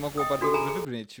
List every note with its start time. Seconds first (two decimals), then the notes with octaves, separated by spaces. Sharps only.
0.18 D#5 G5 D#6
0.41 D4 F#4 G4 A4
0.54 G#4 G#5 A#5 B5
0.69 G#4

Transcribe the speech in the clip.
mogło bardzo dobrze wybrzmieć